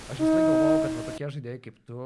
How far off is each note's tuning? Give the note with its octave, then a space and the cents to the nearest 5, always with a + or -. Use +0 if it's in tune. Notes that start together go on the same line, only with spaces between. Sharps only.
D#4 +30